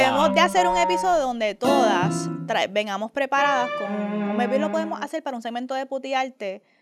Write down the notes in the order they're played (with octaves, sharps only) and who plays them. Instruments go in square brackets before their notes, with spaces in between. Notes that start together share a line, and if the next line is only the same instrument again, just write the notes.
[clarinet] G3
F#3
[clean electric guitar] A3 E4 [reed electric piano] B3 C#4 [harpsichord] F4 E5 F5
[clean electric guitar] E3 F3
[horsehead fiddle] D5
G#3